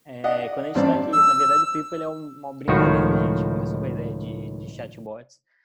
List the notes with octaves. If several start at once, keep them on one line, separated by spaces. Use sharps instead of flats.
D5 D#5 F#5
A1 G2 C4 D5 A5
E6
C#2 A2 D#3 F3 F#4